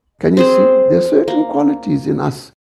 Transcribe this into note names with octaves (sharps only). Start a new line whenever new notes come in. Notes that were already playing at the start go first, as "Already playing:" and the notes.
C4 G#4 C5
A#3